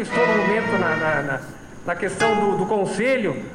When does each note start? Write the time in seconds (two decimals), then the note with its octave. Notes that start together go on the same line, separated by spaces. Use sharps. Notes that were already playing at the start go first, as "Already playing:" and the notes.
0.10 E3 F3 A#3 B4 D#5 E5
0.59 A#2 A#4
2.20 G#4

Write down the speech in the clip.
estou no momento na, na, na, na questão do, do, conselho,